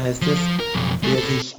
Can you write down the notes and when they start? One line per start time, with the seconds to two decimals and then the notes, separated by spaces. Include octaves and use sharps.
0.22 F3
0.60 A#4
0.74 B1 F2
1.03 G#3 A4
1.15 A#2 A4